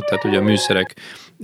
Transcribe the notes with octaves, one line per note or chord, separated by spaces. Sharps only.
D5
A#5
F#4
C5
G#5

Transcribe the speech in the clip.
tehát ugye a műszerek